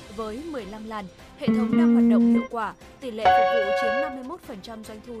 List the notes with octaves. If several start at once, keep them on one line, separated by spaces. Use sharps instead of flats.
A3
A#3
C5
C#5 F#5